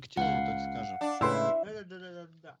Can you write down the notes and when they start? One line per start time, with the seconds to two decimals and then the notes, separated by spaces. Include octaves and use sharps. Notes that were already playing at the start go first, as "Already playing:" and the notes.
0.17 C#2 F5 F#5
1.01 D4
1.21 A2 C#3 G#3 E4 B4 C6 E6